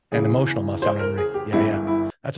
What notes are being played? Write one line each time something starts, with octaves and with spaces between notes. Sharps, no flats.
E2 C#3 E3 G#4
C5
A#4
G#4
G4
G1 G2 E3 E4
E4